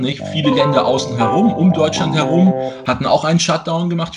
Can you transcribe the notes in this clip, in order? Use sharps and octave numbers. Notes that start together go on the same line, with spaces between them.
G1
G1 C5
B4
A4 C5
G1
G1
D3 G4 B4
G1
G1
C2
C3
C3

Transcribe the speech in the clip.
Nicht? Viele Länder außen herum, um Deutschland herum, hatten auch einen Shutdown gemacht.